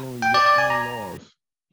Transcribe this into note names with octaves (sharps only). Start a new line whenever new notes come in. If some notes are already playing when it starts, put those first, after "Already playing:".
G5
D5
D5
G#5
A#5